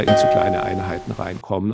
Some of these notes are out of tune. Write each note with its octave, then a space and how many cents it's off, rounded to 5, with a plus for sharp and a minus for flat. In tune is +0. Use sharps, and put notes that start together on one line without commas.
F#4 +0 D#5 +0 G5 -15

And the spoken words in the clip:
in zu kleine Einheiten reinkommen.